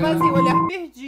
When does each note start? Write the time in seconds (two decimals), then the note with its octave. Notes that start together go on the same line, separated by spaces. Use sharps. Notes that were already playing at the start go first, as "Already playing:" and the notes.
Already playing: E3
0.21 C6
0.35 E3
0.51 C6